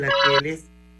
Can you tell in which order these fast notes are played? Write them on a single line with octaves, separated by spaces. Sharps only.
C#5 B5 E6 F#6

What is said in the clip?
la que él es